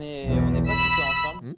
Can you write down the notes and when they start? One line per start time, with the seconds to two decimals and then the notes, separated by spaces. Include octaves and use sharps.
0.24 B1 E2
0.68 B5 E6 B6